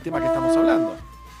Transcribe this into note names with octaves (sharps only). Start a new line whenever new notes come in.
E4